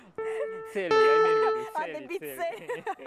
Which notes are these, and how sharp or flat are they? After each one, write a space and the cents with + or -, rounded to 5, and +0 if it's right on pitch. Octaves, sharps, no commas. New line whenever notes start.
A4 +10
A4 -10